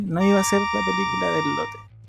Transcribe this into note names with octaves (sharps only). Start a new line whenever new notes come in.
A#5 D6